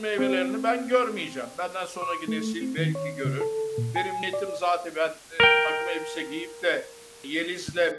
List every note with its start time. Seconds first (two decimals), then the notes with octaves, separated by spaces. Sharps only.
0.18 C4
2.02 C#6
2.28 A3
2.61 C4
2.77 D#3
2.95 C#5
3.25 C#3
3.41 A4
3.78 A#2
3.96 G#5
4.33 D5
5.40 A#4 G5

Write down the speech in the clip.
meyvelerini ben görmeyeceğim. Benden sonraki nesil belki görür. Benim niyetim zaten ben e, takım elbise giyip de Yeliz'le